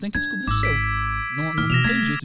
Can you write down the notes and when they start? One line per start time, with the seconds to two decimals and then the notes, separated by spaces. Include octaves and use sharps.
0.15 D4 G#6
0.47 G#1 D6 E6
0.63 B6 D7
1.58 A2 F6
1.70 B2 A#6 E7 F7
1.84 A3 G#6 B6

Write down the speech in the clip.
tem que descobrir o seu. Não, não, não tem jeito